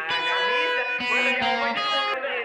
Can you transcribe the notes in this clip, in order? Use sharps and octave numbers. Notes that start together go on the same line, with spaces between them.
B4
B3
A#3
G#4